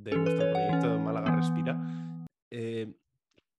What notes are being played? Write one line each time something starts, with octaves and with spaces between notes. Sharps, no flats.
E3 C#4 A4
B4
C#5
F#5
E3 C#4
E3 B3